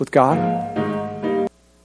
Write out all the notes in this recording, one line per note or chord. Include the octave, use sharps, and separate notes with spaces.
G#2 F3 A#3
G#2 D#3 G#3 D#4
G3 A#3 D#4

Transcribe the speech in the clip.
with God.